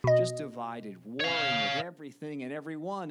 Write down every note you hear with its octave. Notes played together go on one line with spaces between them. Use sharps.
B2 D#5
C#5 F5